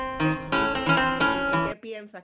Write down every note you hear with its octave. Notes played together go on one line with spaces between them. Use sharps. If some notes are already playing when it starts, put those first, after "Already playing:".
Already playing: C4
D#3
A2 C#4
C4
E3 C#4
C4
A2 C#4
E3